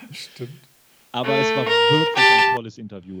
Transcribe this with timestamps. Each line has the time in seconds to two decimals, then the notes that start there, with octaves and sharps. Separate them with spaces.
1.24 A3
1.68 A#4
2.16 G4 A5